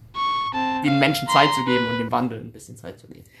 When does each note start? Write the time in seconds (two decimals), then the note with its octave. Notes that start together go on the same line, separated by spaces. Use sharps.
0.16 C#6
0.54 C4 A5
0.86 F5
1.28 A#5 C6
1.67 B4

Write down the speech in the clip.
den Menschen Zeit zu geben und dem Wandel ein bisschen Zeit zu geben.